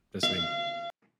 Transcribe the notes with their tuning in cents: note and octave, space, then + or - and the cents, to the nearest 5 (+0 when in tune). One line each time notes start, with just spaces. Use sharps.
F5 -30